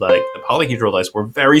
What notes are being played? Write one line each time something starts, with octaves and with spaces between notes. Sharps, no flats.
C5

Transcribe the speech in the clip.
like the polyhedral dice were very